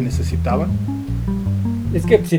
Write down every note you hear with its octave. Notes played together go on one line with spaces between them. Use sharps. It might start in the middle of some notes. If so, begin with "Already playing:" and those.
Already playing: C3
E2
E2
G3
G#2
C#4
A#1
G3
G2
A#3
G1
F3